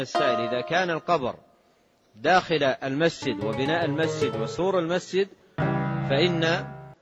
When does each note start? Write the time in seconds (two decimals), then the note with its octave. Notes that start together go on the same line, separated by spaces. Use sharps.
0.15 F4 D#5
3.22 D4
3.41 C#3
3.53 C#4
3.66 C#4
3.82 C#3
4.03 D#3
4.21 A4
4.33 C#3
5.58 C#2 E3 G3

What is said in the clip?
السائل إذا كان القبر داخل المسجد وبناء المسجد وسور المسجد فإن